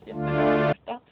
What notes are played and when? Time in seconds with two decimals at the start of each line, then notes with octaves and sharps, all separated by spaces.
0.11 D2 D3 A3 D4 F4